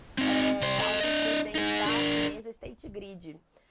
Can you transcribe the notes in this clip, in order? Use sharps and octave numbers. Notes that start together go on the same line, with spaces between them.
C4 D#4
C2 C5
A4 D#5
D4 D#5
D#4 G#4
D4 A#4